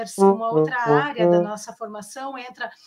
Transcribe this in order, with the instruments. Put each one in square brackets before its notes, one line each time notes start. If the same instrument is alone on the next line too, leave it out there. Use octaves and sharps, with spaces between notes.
[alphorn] G3
D#3
D3
F3